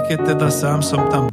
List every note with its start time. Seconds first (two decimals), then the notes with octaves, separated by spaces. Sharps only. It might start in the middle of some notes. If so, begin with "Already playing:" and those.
Already playing: F#1 D#5
0.18 D3 F#4
0.45 F#1
0.71 F#2
0.98 D#2 G#4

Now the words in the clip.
keď teda sám som tam